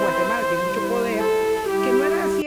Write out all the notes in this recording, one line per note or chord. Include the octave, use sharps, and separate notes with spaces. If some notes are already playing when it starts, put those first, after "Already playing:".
Already playing: E3 C4 E4 C5
G3 E4
A4
G3 E4 G4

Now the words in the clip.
Guatemala tiene mucho poder, que no era si